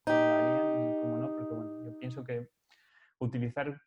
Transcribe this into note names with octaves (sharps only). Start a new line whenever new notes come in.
D#4 G4